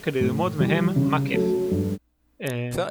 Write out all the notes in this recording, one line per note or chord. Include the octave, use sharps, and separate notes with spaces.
A2
E3 G3
C#3
F#3 A3
G2